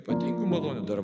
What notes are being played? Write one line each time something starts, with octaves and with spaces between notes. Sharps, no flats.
F3 A#3 D4 F4
G#2 E3 G3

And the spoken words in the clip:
ypatingų malonių, dar